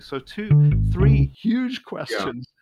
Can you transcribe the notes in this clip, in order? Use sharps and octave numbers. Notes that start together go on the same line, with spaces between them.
D3
G#1
C2 C#3